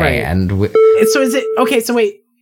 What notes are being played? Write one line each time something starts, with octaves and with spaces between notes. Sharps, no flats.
A4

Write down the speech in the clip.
Right. and w- So is it okay, so wait,